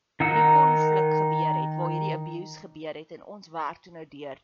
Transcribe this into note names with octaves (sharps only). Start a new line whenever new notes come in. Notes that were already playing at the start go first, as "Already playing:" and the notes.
D#3 D#4 A#4 F#5 E6